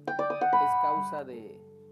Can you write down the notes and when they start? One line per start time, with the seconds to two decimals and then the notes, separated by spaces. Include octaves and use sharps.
0.07 G5
0.19 D5
0.30 D#6
0.41 F#5
0.53 B5